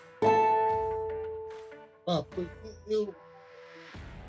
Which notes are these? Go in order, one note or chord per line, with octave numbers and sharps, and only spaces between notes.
A4 E5 A5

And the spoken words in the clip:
Ah, eu.